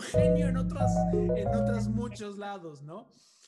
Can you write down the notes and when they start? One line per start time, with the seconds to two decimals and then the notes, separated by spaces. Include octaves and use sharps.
0.14 G#1 G#2 F3 B4 D#5
0.80 G#1 G#2 F3 D#5 F#5
0.96 D#5 F#5
1.13 F4 G#4
1.29 B4 D#5
1.45 A#1 A#2 G#3 C#5 F5